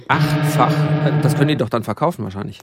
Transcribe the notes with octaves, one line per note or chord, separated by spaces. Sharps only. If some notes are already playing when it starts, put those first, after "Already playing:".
D3 D#3